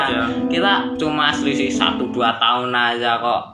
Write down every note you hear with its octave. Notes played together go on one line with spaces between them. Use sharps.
C4 E4
B3
B3
C4 E4
B3 D4
B3
A3 C4
B3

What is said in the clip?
aja. kita cuma selisih satu dua tahun aja kok.